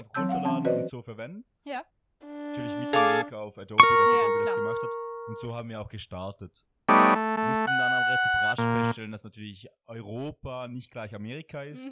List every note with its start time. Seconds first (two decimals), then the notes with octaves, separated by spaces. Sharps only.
0.14 F#3 C4 C#5 A5 E6 G6
0.29 F5 F#5
0.45 E3 C4 C#4 A5
0.65 F#4 B4 C5 D5 D#5
2.27 D4
2.93 G#4 A4 F5 D6
3.80 A#4 C#6
6.89 G3 A3 B3 D#4 C#5 D5
7.15 A3
7.37 A3
7.67 F#5
8.58 A#2